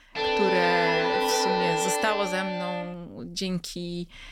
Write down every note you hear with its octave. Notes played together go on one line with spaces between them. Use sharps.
C4 D4 A4 B4 G5